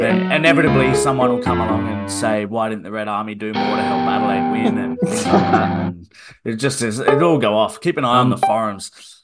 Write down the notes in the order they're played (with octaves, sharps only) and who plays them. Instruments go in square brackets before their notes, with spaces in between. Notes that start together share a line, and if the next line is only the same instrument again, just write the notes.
[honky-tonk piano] F#3
C#4
C#2
G#4
B3
F2
G2
[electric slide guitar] B3 G4 A#4 [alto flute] G5
[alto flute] B4
[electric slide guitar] G2 F3 C4 [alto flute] G5
[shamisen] G#4 A4 D5
G5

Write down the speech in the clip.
then inevitably someone will come along and say why didn't the Red Army do more to help Adelaide win and things like that and it just is it all go off keep an eye on Um, the forums